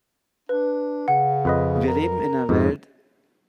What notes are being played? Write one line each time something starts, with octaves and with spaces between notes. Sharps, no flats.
D4 B4
C#3 F#5
F2 B4 D#5
A#4
F2 G#2